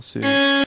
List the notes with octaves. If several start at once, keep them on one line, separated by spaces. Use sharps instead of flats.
C#4